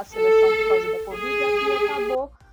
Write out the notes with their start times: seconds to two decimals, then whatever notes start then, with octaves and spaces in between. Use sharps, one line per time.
0.15 A4
1.12 G#4